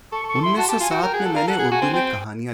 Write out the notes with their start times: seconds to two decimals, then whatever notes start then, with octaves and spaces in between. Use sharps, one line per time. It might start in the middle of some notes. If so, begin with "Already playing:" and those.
0.12 A4 C#6
0.24 A4
0.28 C#6
0.35 A4
0.42 E4 C6
0.57 F#4 A5
0.68 G4 A5
0.80 F4 G#5
0.91 F#4 G5
1.03 A#4 G5
1.14 G#4 F#5
1.26 A4
1.33 A#4 F5
1.48 A4 F#5
1.59 G#4
1.71 F#4 G#5
1.82 C4
1.93 C4 G5